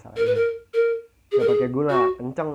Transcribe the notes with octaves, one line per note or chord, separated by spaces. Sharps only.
A#4
B4
A#4
A#4
G#4
A#4
G#4
F#4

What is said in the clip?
salah ya nggak pakai gula kenceng